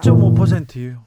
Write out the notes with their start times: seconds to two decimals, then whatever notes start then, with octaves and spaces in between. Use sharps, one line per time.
0.03 G2 A#2 E3